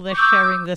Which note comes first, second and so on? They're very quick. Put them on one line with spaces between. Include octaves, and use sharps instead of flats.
C#6 D6 G6 E6